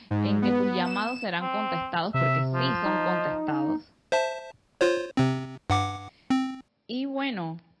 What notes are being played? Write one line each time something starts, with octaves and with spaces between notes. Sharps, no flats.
G#2
B3
E7
C4
C3 E5
F3
D#4
C5 E5 A5
F4 C5 C#5
C3 C4
G2 F#5 D6
C4